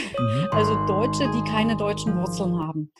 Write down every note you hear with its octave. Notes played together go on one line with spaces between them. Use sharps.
C#5 D#6
G#1 C6
G#4
F3